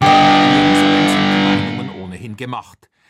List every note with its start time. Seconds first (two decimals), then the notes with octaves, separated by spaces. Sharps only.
0.02 G2 D3 G4 D#5